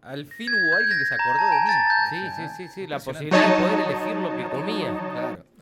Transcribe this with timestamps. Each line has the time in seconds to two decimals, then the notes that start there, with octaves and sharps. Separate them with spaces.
0.31 A#6
0.47 G#6
0.72 G6
0.91 A#6
1.19 A#5
1.39 A5
1.52 G#5
1.69 A6
1.90 G6
3.31 F#3 D#4 C#5 D#5 A5